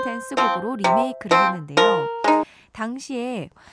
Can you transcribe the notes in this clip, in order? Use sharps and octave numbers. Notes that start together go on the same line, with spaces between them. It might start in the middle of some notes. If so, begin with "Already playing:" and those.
Already playing: C5
F3 C4
C3
F3 C4
F3 A#4
G#3 D#4